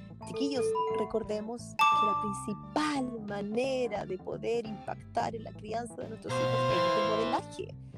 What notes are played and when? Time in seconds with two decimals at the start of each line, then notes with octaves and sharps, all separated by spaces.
0.22 A5
0.34 A4
0.59 A4
0.75 B5
0.87 F#5
1.79 A5 D6
6.29 B2 C5 F5
6.70 E4 B4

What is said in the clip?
Chiquillos, recordemos que la principal manera de poder impactar en la crianza de nuestros hijos es desde el modelaje.